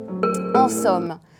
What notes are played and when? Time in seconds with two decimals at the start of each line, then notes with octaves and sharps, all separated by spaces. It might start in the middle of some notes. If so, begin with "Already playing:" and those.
Already playing: A2 A3 C4
0.08 F#3
0.23 A#4
0.31 C4
0.55 A2 A#4
0.78 C#4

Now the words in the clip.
En somme,